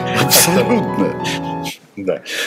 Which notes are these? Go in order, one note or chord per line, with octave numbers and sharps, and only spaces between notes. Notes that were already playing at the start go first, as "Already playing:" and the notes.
Already playing: E2 B2 F#3 F#5
G#5
A5
G#5
G#5
E2 B2 F#3 A5
B5
E2 C#3 E3 A5
A5
G#5